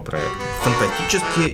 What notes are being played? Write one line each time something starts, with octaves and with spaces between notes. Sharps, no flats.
G3 F#4
B3
A#3 D4 F#4
A4 G5
E3 F3 G#3